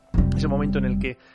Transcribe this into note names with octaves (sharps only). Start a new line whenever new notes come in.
F1 G3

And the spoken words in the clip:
ese momento en el que